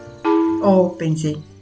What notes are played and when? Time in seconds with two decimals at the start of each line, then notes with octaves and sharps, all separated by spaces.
0.25 E4 G#4 A5 B5